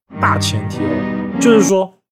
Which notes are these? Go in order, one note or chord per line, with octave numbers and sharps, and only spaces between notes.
G2 D#3 G3
E2 B2 G3 B3 D#4
D3 F3 A#3 C#4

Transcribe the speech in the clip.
大前提哦，就是说